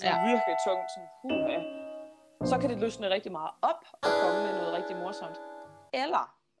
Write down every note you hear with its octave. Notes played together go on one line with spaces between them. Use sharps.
E5 F#5 A5
C#4 D#4 E7 F#7
A#1 B3 C5
C#4 D4 E4 G#4 B4 D5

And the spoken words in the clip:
sådan Ja. virkelig tungt, sådan huha. Så kan det løsne rigtig meget op og komme med noget rigtig morsomt. Eller